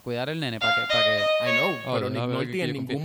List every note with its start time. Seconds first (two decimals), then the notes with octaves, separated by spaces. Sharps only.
0.61 F5
0.90 D#5
1.18 D#5
1.46 C#5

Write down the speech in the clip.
cuidar el nene, para que, para que. I know, Oh, pero Nick Nolte en ningún confío.